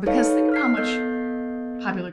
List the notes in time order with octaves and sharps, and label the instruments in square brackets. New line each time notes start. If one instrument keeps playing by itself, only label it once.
[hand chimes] D#4 A4 B4 C#5 D#5 F5
F6 B6 C7
B3 A4 D#5 E6 G6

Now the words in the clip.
because think of how much popular